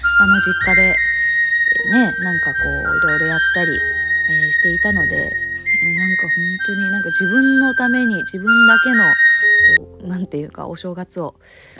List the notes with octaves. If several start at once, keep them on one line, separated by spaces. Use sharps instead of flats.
F6
F6
G6
A#6
C7
A#6
G6
A#6
G6
F6
A#6
G6
A#6
C7
A#6
A#6
G6
F6
G6
A#6
A#6